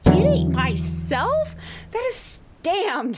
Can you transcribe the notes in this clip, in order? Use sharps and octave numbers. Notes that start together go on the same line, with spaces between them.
E2 D3 E3 F#3